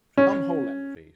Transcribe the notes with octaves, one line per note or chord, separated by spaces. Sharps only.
C#4